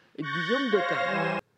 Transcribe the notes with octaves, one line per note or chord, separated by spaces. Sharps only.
C#6 F#6 G6 A6 A#6
C5 C#5 F5 A#6
E3 G3 C5 G#5 E7